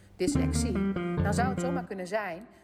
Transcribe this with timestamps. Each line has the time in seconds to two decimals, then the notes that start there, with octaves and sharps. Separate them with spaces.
0.27 D4
0.35 D#2 D3 C4
0.55 A#3
0.75 G3
0.96 F3
1.17 F2 D3
1.38 G3
1.57 F3